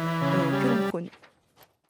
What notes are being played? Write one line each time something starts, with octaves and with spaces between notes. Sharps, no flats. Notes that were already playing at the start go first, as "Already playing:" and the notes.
Already playing: E3
C#3
G3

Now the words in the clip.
que l'on prône.